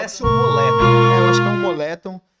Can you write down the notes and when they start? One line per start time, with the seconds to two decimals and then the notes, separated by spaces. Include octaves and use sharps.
0.23 A2 C3 A#4 C#6
0.80 B2 G#3 F4